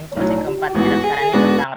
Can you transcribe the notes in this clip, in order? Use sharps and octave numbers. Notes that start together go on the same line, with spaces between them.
B1 A2 F#3
A1 G#2 E3 B3 F#4
G#4
G#2 G#3 B3 D4 F#4